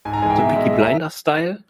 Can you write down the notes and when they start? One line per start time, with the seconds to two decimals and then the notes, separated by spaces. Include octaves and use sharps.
0.05 G#2 G#5
0.13 A#5
0.22 E3 G#3 G#5
0.30 G5
0.39 B2 E5
0.56 G#3 D#5
0.73 E5
0.81 A#5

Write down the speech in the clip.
so Picky Blinder Style.